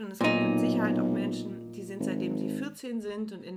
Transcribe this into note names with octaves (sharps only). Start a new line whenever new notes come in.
B1 A#2 D#4
G#1